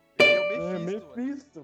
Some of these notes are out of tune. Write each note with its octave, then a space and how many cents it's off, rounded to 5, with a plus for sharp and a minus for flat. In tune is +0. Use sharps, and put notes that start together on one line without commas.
D5 +5